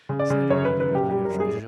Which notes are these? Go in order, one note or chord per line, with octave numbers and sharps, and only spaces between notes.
C#3
D5
C#3
F#2 C#5
B4
C#3
B4
F#2
G4
G3 G4
F#2 A#4
G#4